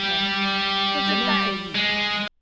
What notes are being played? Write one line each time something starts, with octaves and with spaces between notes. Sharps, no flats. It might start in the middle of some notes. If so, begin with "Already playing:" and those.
Already playing: G3
G#3